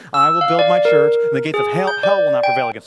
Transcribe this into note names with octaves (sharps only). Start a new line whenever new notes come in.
E6
F5
D5
A#4
G#4
G6
D5
G5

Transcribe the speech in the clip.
I will build my church, and the gates of hell, hell will not prevail against